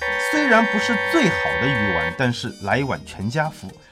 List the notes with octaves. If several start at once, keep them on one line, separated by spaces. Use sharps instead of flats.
B4 C#5 G5 A5 A#5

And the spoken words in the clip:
虽然不是最好的鱼丸，但是来一碗全家福，